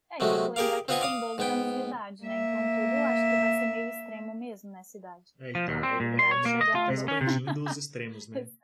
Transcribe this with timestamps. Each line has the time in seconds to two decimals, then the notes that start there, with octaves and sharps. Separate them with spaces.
0.20 C3 F#3 G#3 A3
0.56 G4 G#4 A#4 D5 F5
0.88 C4 F4 B4 D#5 F#5 G#5
1.01 D5 F5 D#6
1.38 G#2 B3 G5
2.23 A#3 E5
5.55 F3
5.68 D#2
5.83 C4
6.00 A#2
6.19 C6
6.31 C#5
6.45 A#3
6.61 D#5
6.75 F4
6.89 C3
7.08 C#4
7.21 C3